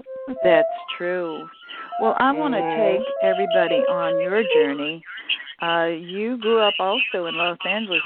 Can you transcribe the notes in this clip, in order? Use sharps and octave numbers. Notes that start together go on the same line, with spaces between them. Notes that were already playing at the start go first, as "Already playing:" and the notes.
C5
E5
F5
C6
E6
F6
E6
F5
G5
F5
G5
G#5
E5
C5
C#5
E5
F5
E5
E5
C5
C#5
C5
A#4